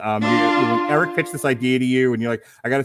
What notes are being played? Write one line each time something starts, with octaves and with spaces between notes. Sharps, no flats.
D4 F4